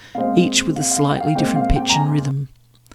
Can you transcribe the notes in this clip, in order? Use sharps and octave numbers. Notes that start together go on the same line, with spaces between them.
A#2 G#3 C4 F5
F5
F5
G5
F5
A#2 G#3 C4 G5
F5
G5
A#5
G#5